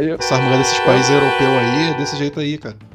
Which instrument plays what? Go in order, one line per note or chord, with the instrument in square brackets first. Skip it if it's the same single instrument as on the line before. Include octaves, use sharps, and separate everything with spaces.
[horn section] F#4 A#4 B4 G5 A5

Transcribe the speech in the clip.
é, eu- essas mulheres desses países europeus aí é desse jeito aí, cara.